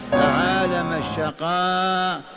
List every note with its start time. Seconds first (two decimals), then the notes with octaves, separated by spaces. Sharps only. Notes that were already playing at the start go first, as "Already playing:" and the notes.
Already playing: C#2 B2 G#3
0.12 C#2 B2 G#3 C#5
1.00 A1 G#2 G#3